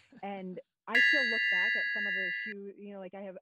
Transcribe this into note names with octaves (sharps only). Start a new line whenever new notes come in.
G#6 A6 B6 C7 F7